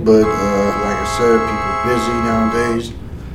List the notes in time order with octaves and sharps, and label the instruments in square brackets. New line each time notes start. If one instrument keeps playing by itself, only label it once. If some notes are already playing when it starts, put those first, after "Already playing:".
[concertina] G#4 C5 E5 C#6 E6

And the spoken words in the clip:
but uh, like I said, people busy nowadays.